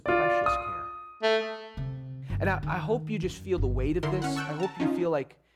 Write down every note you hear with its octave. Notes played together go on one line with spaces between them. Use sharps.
F4 D5
D#6
A3
C3
G1
D#3
F#2
G1
D3 E4 A#4 C6
C#4 F#5
A5 C#6 E6 F#6 G6 D7
A5 A#5
C#4 D#4 F4